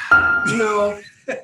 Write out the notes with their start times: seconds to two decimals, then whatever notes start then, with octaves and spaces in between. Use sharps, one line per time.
0.11 F6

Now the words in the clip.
you know,